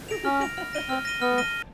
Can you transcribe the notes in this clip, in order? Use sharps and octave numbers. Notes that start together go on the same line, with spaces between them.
A#6 D7 F7
C#4 F6
A#6 D7 F7
F6
A#6 D#7 G7
C4 F6
A#6 D#7 G7
B3 F6
A#6 D#7 G7